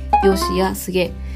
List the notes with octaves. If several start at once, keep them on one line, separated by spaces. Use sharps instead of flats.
G#5
G4
E4
F4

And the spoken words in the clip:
ヨシやスゲ